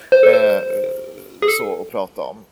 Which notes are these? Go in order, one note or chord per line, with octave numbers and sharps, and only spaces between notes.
C5
A4
C5
G#4
A4